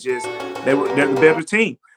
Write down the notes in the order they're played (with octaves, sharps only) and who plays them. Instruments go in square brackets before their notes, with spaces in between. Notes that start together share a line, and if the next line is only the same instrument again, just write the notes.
[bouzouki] A3
[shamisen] D4 [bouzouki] F#4
[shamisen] C#4 [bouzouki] F#4
[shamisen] C#4 [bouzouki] F#4
[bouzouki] G3 [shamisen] B3
[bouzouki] A#3 [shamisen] B3
[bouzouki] G3 [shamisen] C4
[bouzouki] A#3 [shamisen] B3